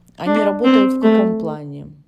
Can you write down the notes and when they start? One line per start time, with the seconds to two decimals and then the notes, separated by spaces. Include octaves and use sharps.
0.26 D4
0.64 C4
1.03 A3